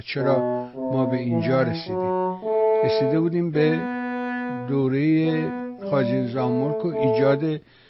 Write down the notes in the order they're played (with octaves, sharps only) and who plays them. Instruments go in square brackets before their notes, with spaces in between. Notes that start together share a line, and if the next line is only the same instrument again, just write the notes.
[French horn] B2
C3
E3
F#3
A3
B3
B3
G3
A3
A3